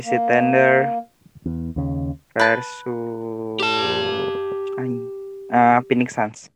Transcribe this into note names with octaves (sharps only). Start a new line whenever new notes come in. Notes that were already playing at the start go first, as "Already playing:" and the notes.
A#3
E2
D#2 C#3
B4 A5
G4 A5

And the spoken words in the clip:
si Thunder versus uh, Phoenix Suns.